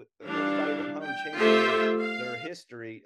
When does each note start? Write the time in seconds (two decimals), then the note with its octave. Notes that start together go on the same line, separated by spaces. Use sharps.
0.24 E3 G3 D4 F5
1.02 G5
1.36 A3 F4 G4 A4 C5 E5
1.99 F5